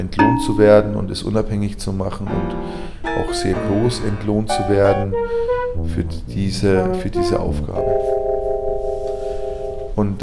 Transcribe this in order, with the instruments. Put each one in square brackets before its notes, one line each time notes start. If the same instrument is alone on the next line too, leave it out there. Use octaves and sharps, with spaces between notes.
[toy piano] C#4 D#4 A#5
[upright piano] D#2 E3 F3 G3
E4 A#4 G#5 A6
F4
G#1 A2 D#5
F#4 D5 F#5 G5
C#5 F#5 G5
[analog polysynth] A#4
B4
E2
A#1
F#3
F4
D2
[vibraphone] G4 G#4 C5 D#5 E5 G5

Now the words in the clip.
entlohnt zu werden und es unabhängig zu machen und auch sehr groß entlohnt zu werden für diese, für diese Aufgabe. Und